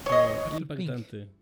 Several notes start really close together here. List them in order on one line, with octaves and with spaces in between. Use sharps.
C#5 G#4 D#5